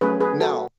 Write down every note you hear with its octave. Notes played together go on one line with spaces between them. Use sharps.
F#3 A3 C#4 G#4 B4
G#4 B4
F#4 A4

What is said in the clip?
Now,